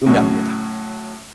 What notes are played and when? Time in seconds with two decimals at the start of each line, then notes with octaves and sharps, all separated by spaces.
0.06 A2 C#3 F#3